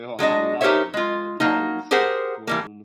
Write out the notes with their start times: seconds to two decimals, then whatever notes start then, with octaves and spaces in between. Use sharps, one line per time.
0.19 F#3 G#3 D4 D#5
0.61 D#4 G4 A#4 C5 C#5 E5
0.94 G#3 F4
1.40 F#3 A#3 D#4
1.91 G4 G#4 A#4 C5 F#5
2.47 E3 G3 A#3